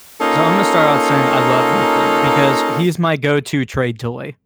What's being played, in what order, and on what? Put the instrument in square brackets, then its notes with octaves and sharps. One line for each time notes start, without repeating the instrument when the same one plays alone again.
[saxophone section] A#3 C#4 D#4 F4 A4